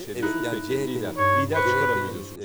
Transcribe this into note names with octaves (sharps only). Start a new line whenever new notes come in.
D#4 E4 F#6
G2 C#5
B4 C5 C#6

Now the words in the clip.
bir şey diyorsunuz. Evet, yani CHP'nin, lider. Lider çıkaramıyor diyorsunuz.